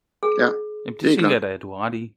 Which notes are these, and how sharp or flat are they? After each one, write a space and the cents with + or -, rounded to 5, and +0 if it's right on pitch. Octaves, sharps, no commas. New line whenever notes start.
G#4 +30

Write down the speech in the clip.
Ja, Jamen, det, Det er tænker jeg da, at du har ret i.